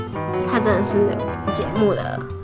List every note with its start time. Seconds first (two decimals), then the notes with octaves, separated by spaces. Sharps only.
0.15 D#3 B4 B5
0.33 F#3
0.40 C#5 C#6
0.48 A#5
0.52 B2 B4 B5
0.65 A#4 A#5
0.72 G#3
0.78 F#4 F#5
0.85 D#5
0.90 B2 E4 E5
1.09 G#3
1.28 E2
1.47 D#3
1.65 C#3